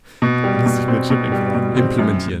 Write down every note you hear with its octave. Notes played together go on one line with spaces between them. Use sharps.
B2
G3
B2
C4
B2
G3
B2
C4
F#2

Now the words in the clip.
müsste ich mir einen Chip irgendwo rein äh, implementieren.